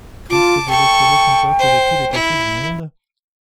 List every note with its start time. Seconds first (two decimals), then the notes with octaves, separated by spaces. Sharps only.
0.30 F4 A5 D6
0.69 A4 G5 C#6
1.59 C5
2.13 E4